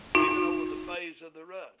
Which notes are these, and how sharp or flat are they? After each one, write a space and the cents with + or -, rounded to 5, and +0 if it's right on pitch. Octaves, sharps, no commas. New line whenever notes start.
D#4 +0 F#4 -45